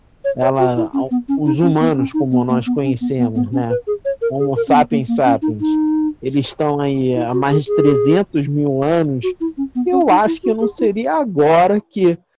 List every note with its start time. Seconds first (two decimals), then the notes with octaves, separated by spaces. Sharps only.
0.25 C#5
0.42 C#5
0.59 F#4
0.76 E4
0.93 C#4
1.11 B3
1.29 C#4
1.46 D#4
1.63 C#4
1.80 B3
1.98 C#4
2.14 D#4
2.32 B3
2.49 A#3
2.66 B3
2.84 C#4
3.01 B3
3.19 B3
3.35 B3
3.52 C#4
3.70 B4
3.87 G#4
4.05 C#5
4.22 A#4
4.39 G#4
4.56 A#4
4.68 C#4
4.74 B3
4.91 A#3
5.08 A#3
5.25 C#4
5.42 D#4
5.61 D#4
7.15 E4
7.33 F#4
7.51 G#4
7.68 G#4
9.23 F#4
9.41 E4
9.57 C#4
9.75 B3
9.92 C#4
10.09 D#4
10.26 E4
10.44 F#4
10.61 G#4
10.79 E4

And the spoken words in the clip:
ela, os humanos como nós conhecemos, né, Homo sapiens sapiens, eles estão aí há mais de 300 mil anos, eu acho que não seria agora que